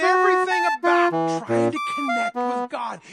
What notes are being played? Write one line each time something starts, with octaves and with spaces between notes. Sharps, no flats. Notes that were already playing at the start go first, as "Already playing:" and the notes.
F#4
A5
F4
E3
A#2
D6
F5
B3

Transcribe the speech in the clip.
everything about trying to connect with God.